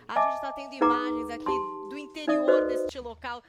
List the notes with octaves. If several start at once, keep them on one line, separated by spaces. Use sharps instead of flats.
D#5 E5 G#5 A5 D6
D#4 G#4 B4 F#5 A#5 D6
G4 A5 C6
D#4 D5 E5 D#6
F#4 A4 B4 C5 D#5